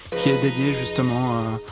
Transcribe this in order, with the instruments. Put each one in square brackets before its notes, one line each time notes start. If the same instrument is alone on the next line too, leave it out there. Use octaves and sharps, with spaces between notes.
[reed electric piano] F3 [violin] D#4 [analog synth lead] G#4 [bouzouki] B4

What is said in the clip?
qui est dédiée justement euh,